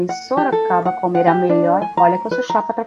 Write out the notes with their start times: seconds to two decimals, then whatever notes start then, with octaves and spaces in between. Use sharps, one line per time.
0.09 F#5
0.37 G4
0.52 A4
0.85 F#5
1.15 F#5
1.27 G4
1.49 D4
1.82 G#5
1.97 A#5
2.31 B4
2.50 A#5